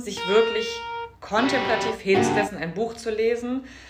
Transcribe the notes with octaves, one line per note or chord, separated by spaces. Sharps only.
A#4
G3 F#4
G2 C#3 A#3 F#4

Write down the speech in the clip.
sich wirklich kontemplativ hinzusetzen, ein Buch zu lesen,